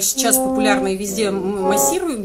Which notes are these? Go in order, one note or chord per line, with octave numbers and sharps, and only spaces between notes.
C4
E2
F2 C3 C#4 G#4 C#5 G#5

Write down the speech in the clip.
сейчас популярно и везде массирует,